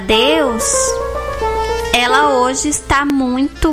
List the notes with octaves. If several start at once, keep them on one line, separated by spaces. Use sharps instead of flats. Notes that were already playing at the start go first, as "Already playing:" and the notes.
A4
A#4
D5
C#5
C5
A#4
C#5
D5
C#5
A4
A4
A#4
A4
G#4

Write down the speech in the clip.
Deus, ela hoje está muito